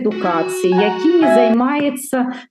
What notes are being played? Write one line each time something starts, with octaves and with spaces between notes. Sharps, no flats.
F#4
E4
F#4
G#5
F#5 A#5
F#4 E5 G#5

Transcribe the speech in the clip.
адукацыі які не займаецца